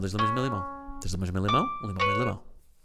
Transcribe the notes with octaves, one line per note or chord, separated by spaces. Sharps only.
C#4
D6
B4 C#5